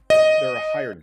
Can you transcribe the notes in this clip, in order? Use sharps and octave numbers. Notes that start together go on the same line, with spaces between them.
D#5